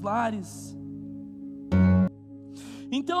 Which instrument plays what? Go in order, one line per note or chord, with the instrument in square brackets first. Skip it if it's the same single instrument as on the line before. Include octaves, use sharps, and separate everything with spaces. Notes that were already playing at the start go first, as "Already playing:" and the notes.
[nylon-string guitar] F#2